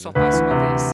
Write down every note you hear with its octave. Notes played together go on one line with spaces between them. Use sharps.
D2 B4
E3
C3